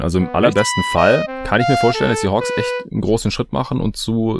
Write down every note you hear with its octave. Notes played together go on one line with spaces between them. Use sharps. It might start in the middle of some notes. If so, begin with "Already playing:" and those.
B3
B5
D#5
C4
F5
A4
B4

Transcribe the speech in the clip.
Also im allerbesten echt? Fall kann ich mir vorstellen, dass die Hawks echt einen großen Schritt machen und zu